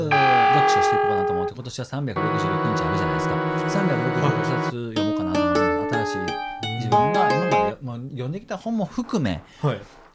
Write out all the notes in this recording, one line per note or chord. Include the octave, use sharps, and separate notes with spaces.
G#4 G5
D#3 E3 F#4 B4 C#5
D#4
D4
A4
G#4
G5
F#5
G#3
G#4
C5
G#3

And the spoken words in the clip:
読書していこうかなと思って今年は366日あるじゃないですか。366冊読もうかなと思ってます、新しい自分が今までよもう読んできた本も含めはい。